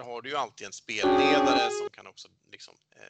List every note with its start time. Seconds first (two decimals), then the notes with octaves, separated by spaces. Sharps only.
1.03 C#4 D4 F#4 G#4 G5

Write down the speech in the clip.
har du ju alltid en spelledare som kan också liksom,